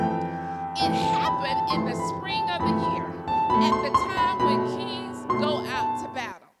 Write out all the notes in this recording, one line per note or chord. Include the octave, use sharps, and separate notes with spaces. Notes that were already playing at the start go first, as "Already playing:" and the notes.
Already playing: F2 E3 A3 G5
F2 E3 A3 G5
A5
B5
A5
F2 E3 A3 C6
B5
A5
F2 E3 A3 B5
B5
A5
B2 A3 B5
C6
C6
B5
B2 A3 B5
B2 A3 C6
A5